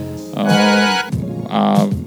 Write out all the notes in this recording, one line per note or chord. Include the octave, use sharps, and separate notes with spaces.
A#4 B4 F#5 G#5 F#6